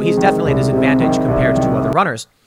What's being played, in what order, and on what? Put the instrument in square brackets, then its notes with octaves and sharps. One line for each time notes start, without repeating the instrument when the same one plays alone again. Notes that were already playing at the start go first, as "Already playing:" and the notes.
Already playing: [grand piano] C3 G#3
D#3
C2
C3
D#3
C2
D#3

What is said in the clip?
he's definitely at a disadvantage compared to other runners.